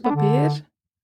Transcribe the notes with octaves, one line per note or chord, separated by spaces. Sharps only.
B3
D4
D3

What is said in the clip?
papir